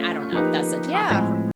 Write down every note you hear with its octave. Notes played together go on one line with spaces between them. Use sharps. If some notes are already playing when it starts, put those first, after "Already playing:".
Already playing: A3 C#4 F4
F3 A#3 D#4 G4 B4
A2 F3 G#3 C4